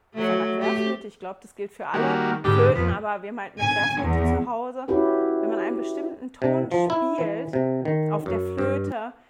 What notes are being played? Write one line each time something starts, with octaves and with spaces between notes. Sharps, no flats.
F#3 A3
A3 G4
D#3 G3 A#3 F#4
G#2 D3 G4
F2 B3
G#5
E2
C#4 E4 F#4 G4 B4
C3
F3
E4
E3
C3
D#3
F#2
G2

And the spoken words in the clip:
auf einer Querflöte, ich glaube, das gilt für alle Flöten, aber wir haben halt eine Querflöte zu Hause, wenn man einen bestimmten Ton spielt auf der Flöte,